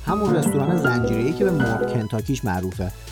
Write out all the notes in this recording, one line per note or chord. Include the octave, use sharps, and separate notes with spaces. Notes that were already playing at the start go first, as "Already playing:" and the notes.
G2 D#6
D3 F3 A#3
G2
D3 F3 A#3
B2 F6
G3 B3
B2
G3 B3
C2 F#6
B2 G#3 B3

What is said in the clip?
همون رستوران زنجیره‌ای که به مرغ کنتاکیش معروفه.